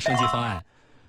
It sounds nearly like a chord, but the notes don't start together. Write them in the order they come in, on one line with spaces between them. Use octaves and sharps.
E5 F#5 C#6 C6 E6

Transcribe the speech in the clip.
升级方案